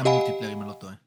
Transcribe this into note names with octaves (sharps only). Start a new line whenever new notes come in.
G4 D#5 F5 F#5 G#5 B5